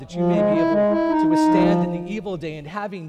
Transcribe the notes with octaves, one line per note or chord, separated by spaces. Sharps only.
F3
G#3
E4
G#3
E4
D#4
D#4
F3